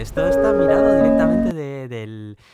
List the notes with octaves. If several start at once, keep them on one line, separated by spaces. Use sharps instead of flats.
C#4 C#5
A#4
G#4
A#4
C#4 C#5
D#5
C#4 C#5
A#3 D#5
A#3